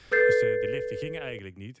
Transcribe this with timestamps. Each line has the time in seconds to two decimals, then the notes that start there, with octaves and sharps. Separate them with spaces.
0.12 A4 B4 G6 A6 C7